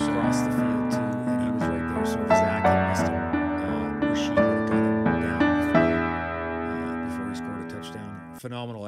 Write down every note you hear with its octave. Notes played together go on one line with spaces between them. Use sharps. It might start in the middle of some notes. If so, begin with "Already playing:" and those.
Already playing: D2 D4
B2
B2
B2
B2
E2
A3
F#2 E5 A5
F#2 D5 F#5
E2
D4
D2
D4
A2 D5
A2
E2
D4
E2 E5